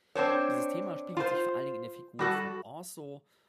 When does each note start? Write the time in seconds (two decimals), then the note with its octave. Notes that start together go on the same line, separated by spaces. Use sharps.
0.15 C4 D4 C5 C#5
1.17 F4 C5
2.19 G3 F#4 A4